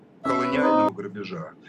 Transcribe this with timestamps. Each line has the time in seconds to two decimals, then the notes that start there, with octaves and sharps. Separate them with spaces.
0.24 C#4 E5
0.44 B4
0.53 C4
0.62 D#4